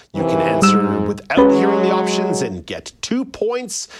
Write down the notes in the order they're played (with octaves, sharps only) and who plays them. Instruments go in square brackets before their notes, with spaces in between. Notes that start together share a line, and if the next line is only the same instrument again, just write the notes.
[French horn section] D#2 C3 E3
[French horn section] G#2 [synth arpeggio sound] G3 E6
[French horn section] F#3 G#3 [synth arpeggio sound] C#4 B4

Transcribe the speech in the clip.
You can answer without hearing the options and get two points.